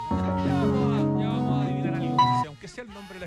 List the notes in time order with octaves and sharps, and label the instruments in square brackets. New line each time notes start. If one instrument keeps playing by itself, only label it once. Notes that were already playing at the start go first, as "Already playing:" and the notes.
Already playing: [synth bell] A#5
[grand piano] F#2
C#4
C#3
G#3
C#3
D#4
F#3
B3
C#3
C#3
E3
B3
[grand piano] B2 [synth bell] B5